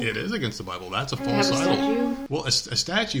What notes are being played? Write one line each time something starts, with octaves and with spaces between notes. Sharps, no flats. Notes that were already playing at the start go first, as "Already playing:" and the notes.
C#4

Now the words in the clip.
It is against the Bible. That's a false have a idol. statue? Well, a, a statue.